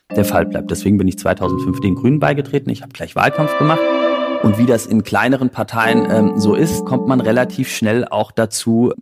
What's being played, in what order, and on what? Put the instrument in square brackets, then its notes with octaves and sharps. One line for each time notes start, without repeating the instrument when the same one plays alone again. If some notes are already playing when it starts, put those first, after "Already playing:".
[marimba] F#3 G#3 D4 C5 D#5
A#2 C#3 C#4 F#4 B4 C6
[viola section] C4 E4 D5
[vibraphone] F#3 G#3 D4 A4 C#5 A5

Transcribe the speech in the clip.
der Fall bleibt. Deswegen bin ich 2005 den Grünen beigetreten. Ich habe gleich Wahlkampf gemacht und wie das in kleineren Parteien ähm, so ist, kommt man relativ schnell auch dazu,